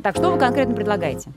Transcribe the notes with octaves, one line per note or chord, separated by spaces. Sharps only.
G#2 F3 G#3 C4